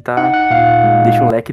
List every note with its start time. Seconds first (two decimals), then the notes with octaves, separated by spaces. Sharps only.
0.17 D#4 F#5
0.34 F#5
0.51 A#2 F5
0.84 G#3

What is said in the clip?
tá deixa um leque